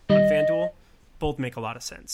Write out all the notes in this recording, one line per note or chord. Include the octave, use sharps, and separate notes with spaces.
D#3 G3 D#5